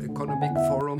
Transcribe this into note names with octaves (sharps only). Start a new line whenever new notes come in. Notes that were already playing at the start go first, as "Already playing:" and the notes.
Already playing: D2
D3
D3 G#5
F#5
E2
E5